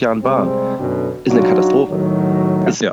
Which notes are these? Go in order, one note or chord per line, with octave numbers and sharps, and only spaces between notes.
C3 G3 G#3 C4
F#2 B2 D3
F#3 D4 D#4 F4 F#4
A2 D#3 F#3